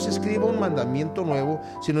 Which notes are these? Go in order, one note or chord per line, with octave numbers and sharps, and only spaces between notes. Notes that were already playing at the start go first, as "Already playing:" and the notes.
Already playing: G2 F3 C4
G4
B4
A4
G4
A4
F5
G5
B5